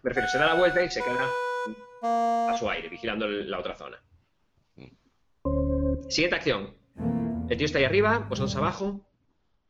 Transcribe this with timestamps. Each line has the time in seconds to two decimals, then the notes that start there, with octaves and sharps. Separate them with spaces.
0.16 F#5
1.00 B4
2.03 A#3
5.45 D1 C#4 C5
6.96 B1 F2 E3 A3 A#3
7.31 E2
7.77 G#1
8.32 G#1 C#2 G2 A#2 C#3 G3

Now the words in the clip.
Me refiero, se da la vuelta y se queda a su aire, vigilando la otra zona. Siguiente acción. El tío está ahí arriba, vosotros abajo.